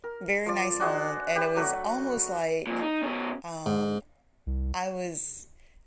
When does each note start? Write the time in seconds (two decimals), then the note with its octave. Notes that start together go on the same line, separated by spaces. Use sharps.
0.04 A#4
0.46 F3 D5
0.80 D4 F#4 G#4 C5
1.35 G4 B4
1.56 F#3 A3 F#4
2.67 F2 A#2
2.82 D#4
3.03 B2 C#4
3.66 G#2
4.46 C2